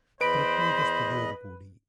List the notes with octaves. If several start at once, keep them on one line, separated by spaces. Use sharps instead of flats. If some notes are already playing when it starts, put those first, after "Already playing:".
E2 B4 C5 D#5 B5 D7